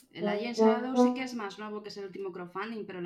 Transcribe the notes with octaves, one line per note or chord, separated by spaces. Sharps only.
G#3
A3
B3